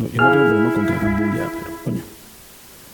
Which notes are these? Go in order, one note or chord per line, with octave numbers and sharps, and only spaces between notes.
E4 G#4 F5 G#5 F6